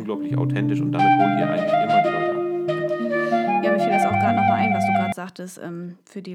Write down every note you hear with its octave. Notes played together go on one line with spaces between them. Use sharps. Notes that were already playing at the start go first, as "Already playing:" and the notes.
D4
C3
C3
D4
D#3
D#3 G5
D4
F5
G#3
D#3 D#5
D#3 D#5
D#5
D#3 F5
D#3 F5
F4 D#5
F4
F4
F4
D#3 D#5
D#3
D#5
A#3
D5
F4
A#3 F5
G3 G#5
F4 D5
D#3 F5
G3 G5
F5
G#2 G5
A#3 F5
G#2 G5
F5
G3 G5
G#2 F5
G5
G3
F5